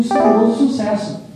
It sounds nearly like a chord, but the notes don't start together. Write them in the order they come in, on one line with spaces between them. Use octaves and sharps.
G4 D5 E4 G#4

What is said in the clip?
estrondoso sucesso.